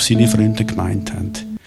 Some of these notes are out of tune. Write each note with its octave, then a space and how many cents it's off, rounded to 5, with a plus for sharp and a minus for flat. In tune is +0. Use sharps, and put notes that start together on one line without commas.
A3 -15